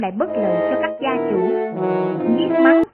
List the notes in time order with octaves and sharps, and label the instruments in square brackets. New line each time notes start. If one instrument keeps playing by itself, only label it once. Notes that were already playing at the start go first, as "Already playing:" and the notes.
[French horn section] G#2 A3 E4 C5 D#5
A#2 D#3 B3 D4 E4 A#4
A3 F#4 A4
D#3 E3 F#3
G#2 B2 F3 C4 D#4 F4
E4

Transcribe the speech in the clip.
lại bất lợi cho các gia chủ, giết mắng